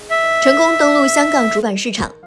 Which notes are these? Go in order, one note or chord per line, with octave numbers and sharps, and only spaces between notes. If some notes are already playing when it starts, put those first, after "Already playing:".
E5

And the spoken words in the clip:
成功登陆香港主板市场。